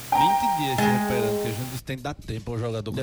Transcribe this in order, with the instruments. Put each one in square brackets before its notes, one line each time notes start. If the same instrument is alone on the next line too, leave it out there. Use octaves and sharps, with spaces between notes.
[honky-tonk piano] G5 A#5
[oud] G#3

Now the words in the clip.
20 dias se recuperando, porque o Júnior disse que tem que dar tempo ao jogador.